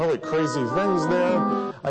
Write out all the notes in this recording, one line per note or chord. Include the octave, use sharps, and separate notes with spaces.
D#4 D#5
B4
D4
G4
C4 D#4
B4
B3
D#4
G#3
G4
G3 B3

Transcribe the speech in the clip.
really crazy things there. I